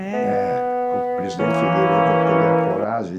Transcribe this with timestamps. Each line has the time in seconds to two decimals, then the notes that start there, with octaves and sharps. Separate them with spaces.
0.14 B3
1.39 E3 A#3 C#4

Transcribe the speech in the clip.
é? É, o presidente Figueiredo teve a coragem